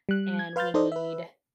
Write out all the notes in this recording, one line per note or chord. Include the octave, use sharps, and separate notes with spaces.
G3 F#6
G#6
B4 F5 C6 F6 G6 A6
D#4 A4 C5 D5 D#5
B4 E5